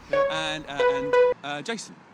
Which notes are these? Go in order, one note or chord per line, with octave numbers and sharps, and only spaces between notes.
C#5
B4
B4